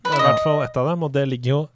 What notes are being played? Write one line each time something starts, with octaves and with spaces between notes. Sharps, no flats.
B4
E4
D#5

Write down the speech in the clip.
I hvert Ja. fall ett av dem, og det ligger jo